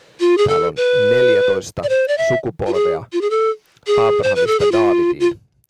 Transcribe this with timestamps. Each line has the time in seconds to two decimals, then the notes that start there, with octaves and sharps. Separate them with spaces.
0.20 F4
0.37 G#4
0.48 A4
0.76 B4
1.83 D5
1.89 C5
2.08 D5
2.18 E5
2.67 F4
2.74 G#4
3.13 F4
3.21 G#4
3.30 A4
3.87 G#4
4.23 C5
4.35 B4
4.47 A4
4.60 G#4
4.72 F4
5.20 F4